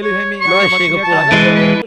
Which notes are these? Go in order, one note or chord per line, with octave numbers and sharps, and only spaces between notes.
C#5
C#6
A5
E3 G#3
B4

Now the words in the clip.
ele vem me Nós chega por lá. Nós estamos vindo pro